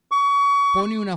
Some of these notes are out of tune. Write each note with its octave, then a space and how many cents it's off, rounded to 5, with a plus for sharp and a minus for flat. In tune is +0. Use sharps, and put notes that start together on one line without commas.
C#6 +30